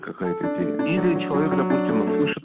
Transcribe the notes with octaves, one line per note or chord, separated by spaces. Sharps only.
A4
D4
A3
D4
F#3
F#3
F#3
F#3
D4
A3
A3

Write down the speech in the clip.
какая-то идея. Или человек, допустим, слышит